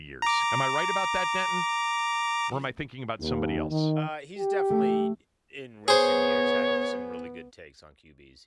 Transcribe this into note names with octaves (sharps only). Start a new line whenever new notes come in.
A#5 D6
D#2
D#3
G4
A3
B3 G#4 C5 C#5